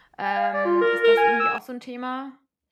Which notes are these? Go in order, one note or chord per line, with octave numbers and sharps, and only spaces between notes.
G#5
F5
D5
F4
A#4
A#4
G#5
E6